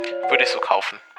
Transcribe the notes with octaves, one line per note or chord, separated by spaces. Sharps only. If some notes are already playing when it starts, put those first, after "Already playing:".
Already playing: F4 D5
C#5
F#5
B4
C5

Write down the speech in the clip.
würde ich so kaufen.